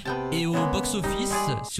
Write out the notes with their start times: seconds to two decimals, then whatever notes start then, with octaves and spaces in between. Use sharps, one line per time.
0.05 C3 B3 G5 A5
0.53 C#3 G#3 A#3 B3
1.04 G3 D#4
1.30 G#3 G#4 D5